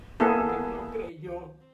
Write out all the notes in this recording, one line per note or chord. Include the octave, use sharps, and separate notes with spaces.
A#3 B3 E4 G#4 A4